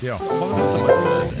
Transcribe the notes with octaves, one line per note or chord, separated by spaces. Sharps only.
G4
C4 A4
G2
G4 B4
G2
B4
A4 C5
F3
B4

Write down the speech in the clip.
tea. ma pean ütlema, et,